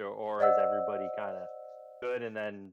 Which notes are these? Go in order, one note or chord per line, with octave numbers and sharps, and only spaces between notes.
C5 D5 D#5 F#5 E6